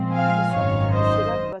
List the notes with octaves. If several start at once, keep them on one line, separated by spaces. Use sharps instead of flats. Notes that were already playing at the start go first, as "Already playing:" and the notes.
Already playing: A#2 F3 G#3 C4
F5 G#5
G#1 F#2 D#3 C#5 F5
C5 D#5